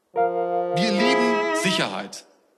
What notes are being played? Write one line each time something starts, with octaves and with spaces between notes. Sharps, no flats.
F3 A#4 F5
E4 G#4